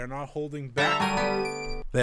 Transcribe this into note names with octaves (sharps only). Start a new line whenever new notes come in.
D3 G3 A4 E5 A#5
F#3 G3 A3 A#4 D#7
B3 G4
D7